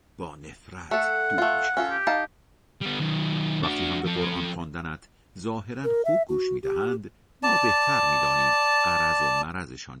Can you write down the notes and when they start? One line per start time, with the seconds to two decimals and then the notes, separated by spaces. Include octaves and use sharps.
0.91 A3 A4 F#5
1.38 A3 F4
1.77 C#4 F4 A4
1.91 G4
2.07 D#4 F5 A5
2.81 G3 B3
2.99 D#3 F#3
3.63 D4 F#4
4.05 F3 A4
5.84 A#4
6.05 E5
6.29 F#4
6.63 G4
7.43 D5 A5